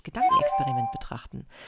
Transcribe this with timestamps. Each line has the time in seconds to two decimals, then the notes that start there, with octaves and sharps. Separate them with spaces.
0.20 F#5
0.30 C6
0.41 D5
0.51 G5